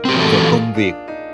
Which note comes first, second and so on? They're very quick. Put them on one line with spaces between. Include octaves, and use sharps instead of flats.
C4 G4 F#3 E3 A4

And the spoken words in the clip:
về công việc